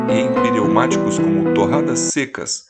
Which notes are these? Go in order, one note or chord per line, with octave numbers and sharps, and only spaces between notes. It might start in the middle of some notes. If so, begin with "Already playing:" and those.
Already playing: B2 A3
C4
B3 C6
E3
G3
E3
B3
E3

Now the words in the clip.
e empireumáticos como torradas secas,